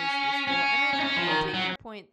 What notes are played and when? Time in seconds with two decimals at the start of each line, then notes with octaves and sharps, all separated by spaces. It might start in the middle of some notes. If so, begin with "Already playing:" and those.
Already playing: C#4
0.47 C#4
0.93 C#4
1.00 D#4
1.04 C#4
1.16 F3
1.27 D#3
1.54 F#3